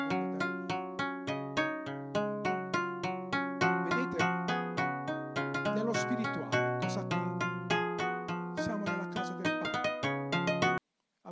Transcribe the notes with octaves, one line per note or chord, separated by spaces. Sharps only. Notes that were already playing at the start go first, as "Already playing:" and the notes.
Already playing: C#4 F5
F#3
F4
F#3
C#4
C#3 D#5
D#4 C#5
C#3
G#3
F#3 F#4
F4
F#3
C#4
F3 F#4
F4
F3 F#4
B3 G#4
C#3 F#4
D#4
C#3 F4
F4
G#3
B2 F#4
C#4
B2 F#4
F#3
F3
F4
F3 G#4
B3 F#4
F3
D#4
F3 F4
B3
D#4 D#5
F5
B3
D#5
C#3 C#5
F3 F5
D#5
B3 F#4